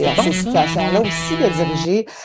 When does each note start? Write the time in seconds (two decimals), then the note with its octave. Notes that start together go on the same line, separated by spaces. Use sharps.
0.03 D3
0.07 E3
0.19 F#3
0.31 F#3
0.56 E3
0.80 F#3
1.05 E3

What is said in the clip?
dans ces situations-là aussi, de diriger